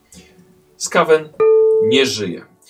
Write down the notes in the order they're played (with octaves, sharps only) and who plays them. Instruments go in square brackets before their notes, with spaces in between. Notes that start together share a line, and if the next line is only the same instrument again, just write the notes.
[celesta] A4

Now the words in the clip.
Skaven nie żyje.